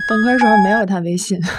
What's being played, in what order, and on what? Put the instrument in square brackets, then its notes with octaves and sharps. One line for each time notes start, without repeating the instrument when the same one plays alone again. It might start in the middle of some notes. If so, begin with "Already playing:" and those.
Already playing: [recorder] G#6
[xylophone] D#6
G#5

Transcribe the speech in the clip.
本科时候没有他微信。